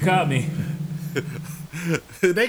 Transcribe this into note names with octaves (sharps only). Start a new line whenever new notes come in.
D3 D#3 F3 G3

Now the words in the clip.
caught me. they